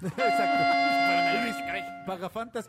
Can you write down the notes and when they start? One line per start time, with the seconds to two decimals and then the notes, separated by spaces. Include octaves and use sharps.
0.16 C#4 F5